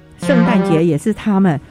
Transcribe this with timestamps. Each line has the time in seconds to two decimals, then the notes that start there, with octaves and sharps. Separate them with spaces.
0.23 F3
0.45 G3